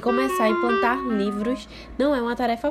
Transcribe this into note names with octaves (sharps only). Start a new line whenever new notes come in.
G4
F#4
F4
G4
F#4
C4
B3
G#3